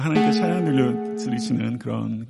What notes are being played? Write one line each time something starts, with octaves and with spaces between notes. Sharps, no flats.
A3 G#4 F#5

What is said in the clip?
하나님께 찬양 들려 드리시는 그런